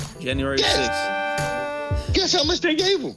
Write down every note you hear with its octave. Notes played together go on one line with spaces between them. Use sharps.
D4 G5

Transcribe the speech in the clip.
January Yes. 6th. Guess how much they gave him?